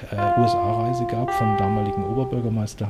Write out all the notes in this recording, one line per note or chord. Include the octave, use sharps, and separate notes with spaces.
F4
G4